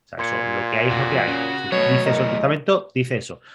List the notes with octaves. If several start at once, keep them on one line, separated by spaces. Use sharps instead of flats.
A#2 C6 G#6 C#7
F2 F#4
C#3
B2 F#3 A3 C#5
E2 A#4 D#5